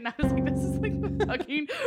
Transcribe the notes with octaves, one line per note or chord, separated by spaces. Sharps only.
C#2 F#2 C4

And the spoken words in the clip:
And I was like, this is like the fucking